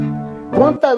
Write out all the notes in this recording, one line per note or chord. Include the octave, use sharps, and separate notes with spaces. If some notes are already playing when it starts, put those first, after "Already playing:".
Already playing: D3 A3
B2 B3 D5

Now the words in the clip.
¿Cuántas